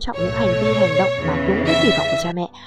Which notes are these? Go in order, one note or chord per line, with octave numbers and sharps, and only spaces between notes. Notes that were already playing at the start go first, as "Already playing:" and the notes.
B1 A2 A3 C#5
E2 C#3 E3
E5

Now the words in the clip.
trọng những hành vi, hành động mà đúng với kỳ vọng của cha mẹ.